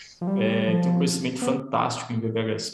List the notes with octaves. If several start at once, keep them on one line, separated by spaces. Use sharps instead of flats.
F3
G3
F3
B3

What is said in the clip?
É, tem um conhecimento fantástico em VVHS.